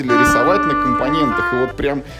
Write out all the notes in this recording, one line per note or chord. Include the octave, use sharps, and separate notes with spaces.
D4
D4
D4
F4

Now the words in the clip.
или рисовать на компонентах, и вот прям